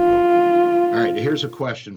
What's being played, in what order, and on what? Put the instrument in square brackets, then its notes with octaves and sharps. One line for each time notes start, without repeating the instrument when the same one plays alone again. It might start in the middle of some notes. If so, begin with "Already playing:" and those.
Already playing: [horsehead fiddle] F4